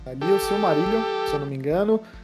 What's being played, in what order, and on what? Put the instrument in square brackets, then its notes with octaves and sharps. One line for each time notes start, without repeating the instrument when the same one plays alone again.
[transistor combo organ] G4 A4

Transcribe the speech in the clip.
li o Silmarillion, se eu não me engano.